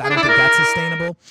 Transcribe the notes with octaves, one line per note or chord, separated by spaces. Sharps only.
G#4
D4
E4
D5
A#4